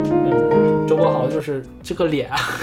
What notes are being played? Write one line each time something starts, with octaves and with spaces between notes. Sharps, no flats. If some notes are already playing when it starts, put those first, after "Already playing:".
Already playing: D3 F3 G#3 D#4
F4
A#4
D#3 G#3 A#4
D5
C5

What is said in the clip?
嗯，周柏豪就是这个脸啊